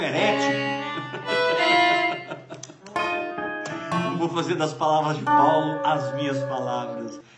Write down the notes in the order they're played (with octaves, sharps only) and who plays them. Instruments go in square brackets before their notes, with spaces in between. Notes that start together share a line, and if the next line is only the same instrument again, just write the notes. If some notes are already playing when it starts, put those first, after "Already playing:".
[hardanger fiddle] G#3 C#4
D4
B4 E5
E4 F4
[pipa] F4 [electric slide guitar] A4 D#5
[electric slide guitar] D#4
D#4 G#4
D4 E4
[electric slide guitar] F3 [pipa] A3
[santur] D4 [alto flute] C#5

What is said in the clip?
herético. Não aceita. Eu vou fazer das palavras de Paulo as minhas palavras.